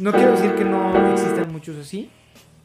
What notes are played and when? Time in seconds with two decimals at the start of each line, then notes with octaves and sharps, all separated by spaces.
0.13 A2 G3 A#3 F#4
0.94 A2 G3 A#3 F#4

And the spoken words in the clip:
No quiero decir que no existan muchos así,